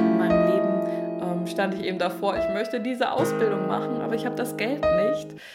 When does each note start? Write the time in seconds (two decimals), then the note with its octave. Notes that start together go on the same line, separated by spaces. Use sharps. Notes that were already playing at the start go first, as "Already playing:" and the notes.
Already playing: F3 A3 C#4 E4 G4
0.30 D#5
2.36 E5
3.18 D#3 G#3 C4
4.83 D#5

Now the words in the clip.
in meinem Leben ähm, stand ich eben davor, ich möchte diese Ausbildung machen, aber ich habe das Geld nicht.